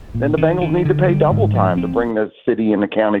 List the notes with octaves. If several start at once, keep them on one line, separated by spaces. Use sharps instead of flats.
A#2
D#3
D#3
D3
G3
G#2
F3
C4